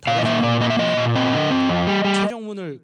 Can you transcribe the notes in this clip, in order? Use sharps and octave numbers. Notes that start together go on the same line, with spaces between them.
A#2 F5
D#5
A#3 E5
A#2 D5
A#3 D#5
E5
F3 D#5
A#2
C4 D#5
D3
C4
F2
G3
G3